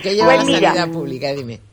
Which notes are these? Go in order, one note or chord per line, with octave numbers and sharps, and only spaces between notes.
E3 B5
E3
E3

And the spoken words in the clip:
que lleva Pues la mira, sanidad pública, dime.